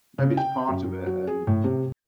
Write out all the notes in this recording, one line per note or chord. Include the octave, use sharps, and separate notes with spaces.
C#3
G5
F#2
F#3
G#4
A2
C3